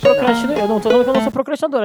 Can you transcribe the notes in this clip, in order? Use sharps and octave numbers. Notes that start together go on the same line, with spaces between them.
C#5
A#3
G#4
B4
A3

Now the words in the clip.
procrastino, eu não tô falando que eu não sou procrastinadora.